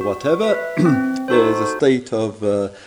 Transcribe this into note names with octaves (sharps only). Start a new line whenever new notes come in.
F#4
B4 E5
C4
D#4 F#4 A4 C5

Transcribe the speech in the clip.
whatever. There's a state of uh,